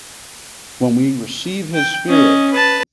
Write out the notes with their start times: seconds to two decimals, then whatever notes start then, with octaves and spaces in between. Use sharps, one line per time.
1.74 G5
2.08 C#4 D#5
2.52 B4 A5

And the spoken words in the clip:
When we receive His Spirit,